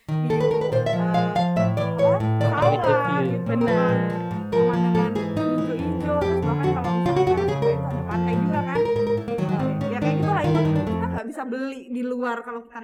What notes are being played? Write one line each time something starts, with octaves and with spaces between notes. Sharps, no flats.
D#3
D#3 A4
B4
D#3 A#4
B4
A#2 C5
E5
F3
A#2 F5
F3 F5
A2 E5
E3 D5
A2 C#5
A2
A#2 D5
A#2 D5
A#2 C5
F3
A#2
A#2
A#4
F3 B4
A#2
F3
G#2
F3 A#4
F3
G#2 A4
E3 G#4
G#2 D#4
E3
F2
F2
F2 G4
D3
F2 F#4
F3 F4
C#3 F4
F#4
F2 F#4
G4
C#3 G#4
A#4
F2
F2
F3
G#2
F3
G#2 A#4
A#4
G#2 A#4
A#4
G#2 E4
A#3
D#3 F#3
F#3
G#2 C4
G#2 C#4
D#3 D4
G2 D#4
D#3 F4
E4
G2 D#4
D4
F2 A3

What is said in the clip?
view eh, apa Makan with sawah view. gitu. ah, benar pemandangan hijau-hijau terus bahkan kalau misalkan ke arah Surabaya itu ada pantai juga kan Eh, ya kayak gitu lah itu kan kita nggak bisa beli di luar kalau kita